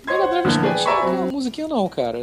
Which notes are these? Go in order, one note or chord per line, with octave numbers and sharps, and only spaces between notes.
C#5 D#5 C6 G#6
C5 F#5
A#2 D3 E3 F3 A3 B3
G#4 B4 D5 G5 G#5
D5 E5 G#5 A#5 B5 C#6
F#3 C4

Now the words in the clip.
Mega Drive acho que não tinha aquela musiquinha, não, cara.